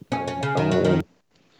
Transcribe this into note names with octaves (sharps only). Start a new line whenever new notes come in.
C#4
C#4
C#3
D#3
F#3
D#3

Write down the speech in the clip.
Né? Então,